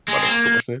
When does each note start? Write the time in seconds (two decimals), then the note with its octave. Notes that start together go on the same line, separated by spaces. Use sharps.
0.08 G#3
0.18 C4
0.29 A#3